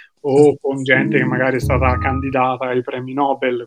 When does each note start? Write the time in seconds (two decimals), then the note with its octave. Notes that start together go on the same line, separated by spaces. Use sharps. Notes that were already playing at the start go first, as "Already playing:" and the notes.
0.94 D3 G#3 A3 D#4 E4
1.62 D#2 G#2 C#3
1.83 E2 G#2 D#6